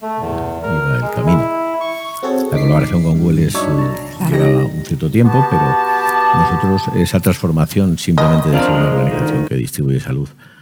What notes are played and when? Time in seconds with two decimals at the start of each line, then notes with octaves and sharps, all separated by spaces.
0.02 A3
0.20 E2
0.63 A#4
1.02 G#3
1.26 E4
1.81 C#6
2.23 C4 F#4 G#4 A4 C#5
2.54 D#4 D6 B6 C7
3.14 G2
3.54 F#3 D4 D#4 C#5 E5
3.78 A5 A#5
4.33 G3 D#4 A#6
5.23 B3 F#4 G4 A5
8.18 D#5
8.53 F3 C4 D4 A#4
8.74 G#3
9.11 D2 D#3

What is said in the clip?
eh, iba el camino. La colaboración con Google es, eh, claro. lleva un cierto tiempo, pero nosotros esa transformación simplemente de ser una organización que distribuye salud